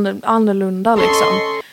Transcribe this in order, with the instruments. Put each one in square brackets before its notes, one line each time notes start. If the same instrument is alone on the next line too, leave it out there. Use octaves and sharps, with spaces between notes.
[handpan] C#4 A4 [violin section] D#5 C6 C#6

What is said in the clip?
annorlunda liksom.